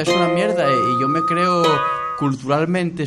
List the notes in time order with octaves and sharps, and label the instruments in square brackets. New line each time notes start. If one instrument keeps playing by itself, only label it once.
[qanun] F3 D#5 C6
[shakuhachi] D#6
[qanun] B4 C#5 D#5